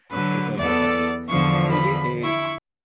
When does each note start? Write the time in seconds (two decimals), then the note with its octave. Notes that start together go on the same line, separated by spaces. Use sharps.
0.12 D3 F#3 B4
0.58 E2 B3 A4 D5
1.29 E2 D3 F3 C#6
1.71 B5
2.23 E4 C#6